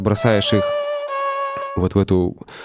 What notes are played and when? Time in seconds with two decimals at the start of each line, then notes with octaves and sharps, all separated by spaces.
0.16 E5
0.47 D5
1.09 C#5